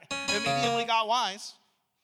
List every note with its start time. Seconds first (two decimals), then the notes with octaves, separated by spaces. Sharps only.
0.11 C#4
0.28 C#4 G#5 B5
0.46 C#3
0.63 A#3